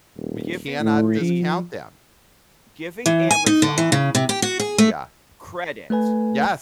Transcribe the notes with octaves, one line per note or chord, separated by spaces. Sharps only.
D#1
A2
F3
E3
G#5
D#4
D3
E3
C#3
C3
G4
F#4
G#4
A3
A3 A4 B4 G#5